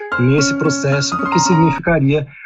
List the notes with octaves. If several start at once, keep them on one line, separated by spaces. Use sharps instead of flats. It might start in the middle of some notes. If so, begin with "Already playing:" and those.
Already playing: G#4
C5 F6
C#4
C#4
C#4 F6
D#6
C#4
C6
A#5
C#4
A#5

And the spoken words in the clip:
nesse processo, porque significaria